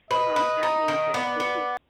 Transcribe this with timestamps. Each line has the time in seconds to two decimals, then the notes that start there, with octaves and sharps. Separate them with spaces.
0.11 B4 D#5
0.36 B4
0.63 D#4
0.88 D#3
1.14 B3 D5
1.40 B3